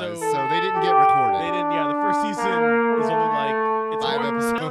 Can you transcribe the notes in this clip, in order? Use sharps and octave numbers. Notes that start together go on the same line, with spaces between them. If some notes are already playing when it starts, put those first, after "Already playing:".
A4
G4
D4
A#3
A3
A#3